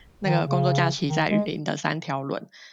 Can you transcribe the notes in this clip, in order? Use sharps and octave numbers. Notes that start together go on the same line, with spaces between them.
D#3
C#3
D#3
G#3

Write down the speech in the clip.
那个工作假期在云林的三条轮